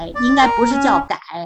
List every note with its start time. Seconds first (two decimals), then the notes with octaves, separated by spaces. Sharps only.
0.15 D5
0.42 A#4
0.70 C#4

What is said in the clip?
应该不是叫改，